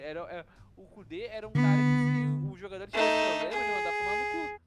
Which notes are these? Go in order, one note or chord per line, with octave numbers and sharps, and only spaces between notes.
D3 B3
A3 D#4
G#4